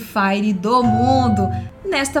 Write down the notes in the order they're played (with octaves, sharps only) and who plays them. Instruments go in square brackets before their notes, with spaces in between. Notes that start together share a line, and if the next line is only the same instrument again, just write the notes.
[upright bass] F#2 A#2 [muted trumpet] F#5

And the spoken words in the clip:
Fire do mundo nesta